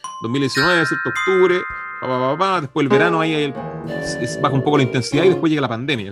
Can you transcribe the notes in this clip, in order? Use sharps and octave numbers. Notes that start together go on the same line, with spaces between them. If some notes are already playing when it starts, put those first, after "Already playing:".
C6
E6 F6 G6 A6 A#6 D#7
C6 D#6 C7
G#3 A#3
D#2 E3
F#1 D5
A1
A#4
G#2 C#3 F4